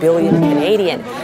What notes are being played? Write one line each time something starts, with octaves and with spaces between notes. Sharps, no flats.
G3
E3
D4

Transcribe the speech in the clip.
billion Canadian.